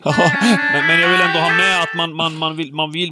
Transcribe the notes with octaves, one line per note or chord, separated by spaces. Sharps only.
D4
C#4
D4
E4
F#4
G4
A4